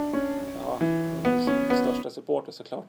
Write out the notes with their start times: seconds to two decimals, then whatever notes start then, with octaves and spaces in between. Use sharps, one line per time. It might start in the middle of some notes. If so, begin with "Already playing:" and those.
Already playing: D4
0.13 C#4
0.81 E3
1.25 B3
1.47 C#4
1.70 B3